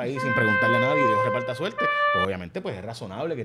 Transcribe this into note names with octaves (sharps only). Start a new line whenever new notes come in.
C5
D5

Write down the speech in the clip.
ahí sin preguntarle a nadie y Dios reparta suerte, pues obviamente pues es razonable que